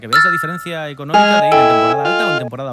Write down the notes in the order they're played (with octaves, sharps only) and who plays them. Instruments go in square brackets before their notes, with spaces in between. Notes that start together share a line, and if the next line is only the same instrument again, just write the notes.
[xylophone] E6 F6 A6
[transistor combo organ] G#3 F6 [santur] D#5 G#5
[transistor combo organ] E4 [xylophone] A4 G5
[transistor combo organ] F4